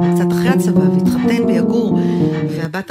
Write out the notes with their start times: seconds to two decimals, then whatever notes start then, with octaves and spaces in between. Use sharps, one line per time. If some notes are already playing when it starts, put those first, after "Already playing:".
Already playing: F3
0.47 F#3
0.76 F#3
1.05 B3
1.24 A#3
1.43 A3
1.63 G#3
1.91 F3
2.20 D#3
2.39 D3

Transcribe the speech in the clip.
וקצת אחרי הצבא, והתחתן ביגור, והבת